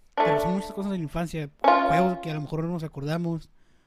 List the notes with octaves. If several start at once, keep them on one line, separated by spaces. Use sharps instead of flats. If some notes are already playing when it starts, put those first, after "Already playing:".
A3 D4
C#4 F4